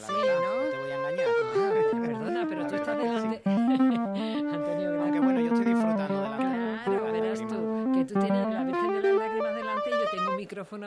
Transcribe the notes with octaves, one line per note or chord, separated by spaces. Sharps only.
D5
C5
C5
A#4
A4
G4
A4
A#3
A3
F4
D#4
D4
D4
D4
A#3
A3
G3
A#3
C4
C4
A#3
G3
A3
D4
C4
A#3
A#3
A#3
A3
G3
G3
A3
C4
A#3
A3
G3
A3
C4
G3
G3
A3
C4
F4
G4
G4
A4
D5
C5
D5
D5
D#5
D#5
C5